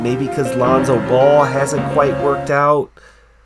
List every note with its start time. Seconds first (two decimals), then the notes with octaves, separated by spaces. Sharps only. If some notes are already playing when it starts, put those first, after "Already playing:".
Already playing: D#2 C#3 D#4 F4
0.08 G4
0.26 F4
0.45 C4
0.60 C#4
0.64 F1 F2 C3 D#3 C4
0.79 C#4
1.06 G4
1.21 A#4
1.39 A#4
1.58 C#4
1.77 C#2 C#3 C#4
1.91 C4
2.05 C#4
2.19 F4